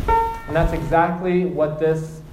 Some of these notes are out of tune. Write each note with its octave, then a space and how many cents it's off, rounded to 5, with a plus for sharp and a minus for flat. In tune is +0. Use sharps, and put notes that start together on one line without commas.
A#4 -45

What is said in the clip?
And that's exactly what this